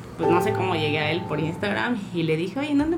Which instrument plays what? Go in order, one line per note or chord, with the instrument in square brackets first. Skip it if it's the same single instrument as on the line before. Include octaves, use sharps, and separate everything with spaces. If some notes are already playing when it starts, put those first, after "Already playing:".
[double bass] A2 [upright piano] G4 A4
[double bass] G#2
G2